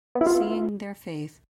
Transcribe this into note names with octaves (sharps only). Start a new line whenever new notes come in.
B3
E4
F4